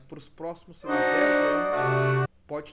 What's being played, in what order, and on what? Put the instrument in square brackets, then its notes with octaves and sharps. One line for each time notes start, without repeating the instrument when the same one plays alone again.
[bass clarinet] D4 [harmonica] D#4 F#4 C5 [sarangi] D5
[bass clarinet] C3 [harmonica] A3 D4 F#4